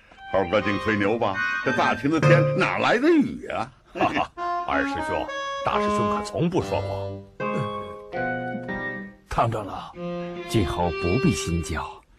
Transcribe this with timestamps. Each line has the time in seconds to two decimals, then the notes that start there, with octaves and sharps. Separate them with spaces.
0.18 G5
0.60 G4 C5 D#5 C6 C#6
0.94 A#2
1.33 C6 C#6 D#6 F#6 G6 A#6
1.64 E2 A2 A#3 D#5 A5 G6
2.22 A#2 D3 C5 D#6 D7
4.37 F4
4.72 C#4
4.98 D#4
5.28 C#5
5.73 G#3
6.61 G2
7.40 G#3 C5 C#6
8.13 B2 F3 F#5
8.68 G3 D#4 G4 A#6
9.95 F3
10.39 F4
10.83 G4